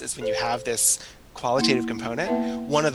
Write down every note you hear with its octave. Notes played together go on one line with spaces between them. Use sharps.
A4 C5
A#3 E4
A#3 B3 E4 B4 E5 A5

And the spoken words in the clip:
is when you have this qualitative component, one of